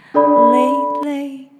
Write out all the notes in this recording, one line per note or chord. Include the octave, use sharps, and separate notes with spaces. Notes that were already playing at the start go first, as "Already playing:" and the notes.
D4 A4 D5 B5